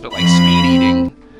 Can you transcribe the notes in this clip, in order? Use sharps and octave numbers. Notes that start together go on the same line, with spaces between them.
F2 B5
C4